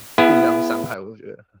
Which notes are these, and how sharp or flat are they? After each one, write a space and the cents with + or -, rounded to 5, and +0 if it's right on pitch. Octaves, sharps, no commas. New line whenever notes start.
B3 -10 E4 +20 G#4 +0